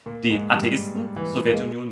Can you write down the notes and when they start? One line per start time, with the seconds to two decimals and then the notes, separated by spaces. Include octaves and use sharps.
0.06 A#2 A#3
0.30 G#2 G#3
0.55 G2 G3
1.16 E3
1.46 A#3
1.54 G#3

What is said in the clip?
Die Atheisten, Sowjetunion